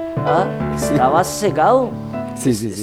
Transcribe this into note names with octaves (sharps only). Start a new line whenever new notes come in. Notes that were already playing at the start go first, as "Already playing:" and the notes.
Already playing: E4
D3
B4
A3
D2
A3 D5
D2
D4
D3
D4
A2
B3 E5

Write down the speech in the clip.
Ah, estaba cegado. Sí, sí, sí.